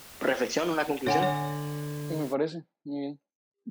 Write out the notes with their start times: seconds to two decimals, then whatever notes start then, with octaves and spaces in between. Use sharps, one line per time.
1.07 D3 C#5 F#5 G#5
1.23 C#5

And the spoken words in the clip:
reflexión, una conclusión? Me parece, muy